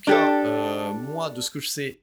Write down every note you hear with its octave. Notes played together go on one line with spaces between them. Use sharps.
D4 G4 A4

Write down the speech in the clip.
cas, moi de ce que je sais,